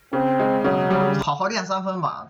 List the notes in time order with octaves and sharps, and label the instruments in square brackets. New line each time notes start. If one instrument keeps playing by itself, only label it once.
[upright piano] C#3 [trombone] C4
[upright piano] G#3
[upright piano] C#3 [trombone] F#3
[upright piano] G3